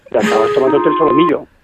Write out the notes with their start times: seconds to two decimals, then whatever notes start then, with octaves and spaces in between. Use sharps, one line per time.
0.22 G#4
0.48 G#4
0.66 D#4
0.75 F4